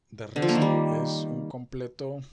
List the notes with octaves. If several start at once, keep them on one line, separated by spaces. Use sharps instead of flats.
D3
F3
A#3
D#3
G3